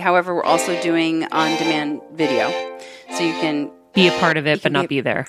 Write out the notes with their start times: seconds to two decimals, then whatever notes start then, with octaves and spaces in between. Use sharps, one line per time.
0.47 A3 C4 D#4 G4 C5
1.34 A#3 D4 A4 C5 G5
2.21 C4 F4 A4 C5 G5
3.08 C4 F4 A4 D#5
3.96 C4 F4 A#4 D#5 A5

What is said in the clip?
However, we're also doing on-demand video, so you can Be a part of it, but not be there.